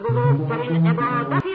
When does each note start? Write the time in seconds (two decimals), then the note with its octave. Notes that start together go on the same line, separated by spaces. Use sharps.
0.08 B2
0.24 C#3
0.39 D#3
0.69 E3
1.00 C#3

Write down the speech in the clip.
بزرگترین عبادتی